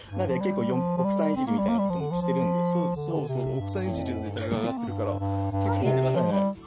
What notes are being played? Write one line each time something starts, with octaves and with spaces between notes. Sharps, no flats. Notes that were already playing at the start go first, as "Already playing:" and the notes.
G2
F3
G3
F3
F3
G3
C4
A#3
G3
A#3
G3
F3
D3
F3
F3
D3
C3
G2
F2
G2
A#3
C4
A#3
G2
G2
G2
C3
F3
G3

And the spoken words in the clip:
なんで結構よ奥さんいじりみたいなこともしてるんです。そう、そうそう、奥さんいじりのネタが上がってるから、結構、う